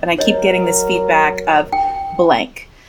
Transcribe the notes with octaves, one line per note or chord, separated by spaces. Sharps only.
F#3 A#4 C#5 D#5
G5